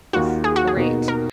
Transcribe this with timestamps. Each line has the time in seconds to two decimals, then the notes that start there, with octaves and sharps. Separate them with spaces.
0.13 D#2 D#3 A#3 F4 F#4
0.44 G#4
0.56 F#4
0.67 G#4
0.76 B2 A#3 D#4 F#4
1.08 A#4